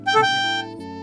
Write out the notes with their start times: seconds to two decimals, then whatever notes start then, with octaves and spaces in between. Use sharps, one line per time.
0.07 G5
0.15 A4
0.22 G5